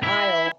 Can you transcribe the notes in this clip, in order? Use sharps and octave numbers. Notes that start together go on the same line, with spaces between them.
E4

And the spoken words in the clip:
aisle.